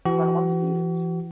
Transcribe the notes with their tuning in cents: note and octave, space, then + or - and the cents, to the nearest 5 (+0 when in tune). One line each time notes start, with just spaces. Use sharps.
E3 +40 F#4 +40